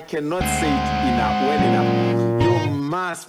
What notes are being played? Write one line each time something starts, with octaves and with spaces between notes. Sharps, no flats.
D2 G#3 C4 F#5
A#2 F#3 C#4
G#2 B2 D#4 A#5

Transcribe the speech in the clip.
cannot say it enough, well enough. You must